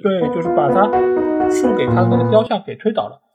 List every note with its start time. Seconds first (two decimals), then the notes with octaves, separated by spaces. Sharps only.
0.21 B3
0.45 F4
0.68 B3
0.93 F#4
1.16 D#4
1.40 F#4
1.64 B3
1.87 A#2
2.11 B3